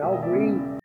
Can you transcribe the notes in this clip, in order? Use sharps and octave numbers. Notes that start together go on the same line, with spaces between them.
E1 E5
D#5
D5 E5
E2 C#3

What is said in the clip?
Al Green,